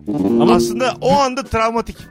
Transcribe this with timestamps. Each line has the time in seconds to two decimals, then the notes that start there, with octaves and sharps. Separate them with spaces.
0.08 G#2
0.13 D3
0.19 F#2
0.24 G2
0.29 A#2